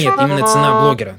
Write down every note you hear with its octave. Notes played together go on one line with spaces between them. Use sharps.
G4
C#4
G3
A3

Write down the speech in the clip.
Нет, именно цена блогера.